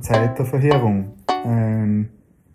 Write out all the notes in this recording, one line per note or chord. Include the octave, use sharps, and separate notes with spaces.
C4 E4
D4 F#4
D4 F#4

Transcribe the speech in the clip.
Zeit der Verheerung. Ein